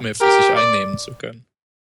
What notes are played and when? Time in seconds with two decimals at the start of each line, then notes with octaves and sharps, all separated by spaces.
0.21 G4 A#4
0.57 D5